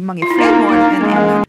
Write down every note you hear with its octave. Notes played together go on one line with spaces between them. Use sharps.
F4
E4
A#3 D#4
A#3 D#4
D4
G#3 C#4
A#3